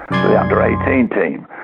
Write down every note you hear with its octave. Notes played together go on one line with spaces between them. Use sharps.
C2 F#2 D5 G#5 C6 G#6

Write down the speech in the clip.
for the under 18 team.